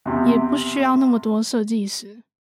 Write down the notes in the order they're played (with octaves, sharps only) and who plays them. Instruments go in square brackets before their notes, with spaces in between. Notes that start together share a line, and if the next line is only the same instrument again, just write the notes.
[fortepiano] E2 C3